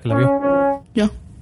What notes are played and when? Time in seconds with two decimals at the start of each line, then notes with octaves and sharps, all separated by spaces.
0.10 C#4
0.39 G#1 G#2 F3 C#4